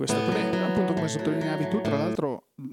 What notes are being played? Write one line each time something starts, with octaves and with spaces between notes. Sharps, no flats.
A2 B3
F#3
F#3
A2
A2
F#3
F#3
A2
A2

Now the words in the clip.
Certo, perché... Beh, appunto come sottolineavi tu, tra l'altro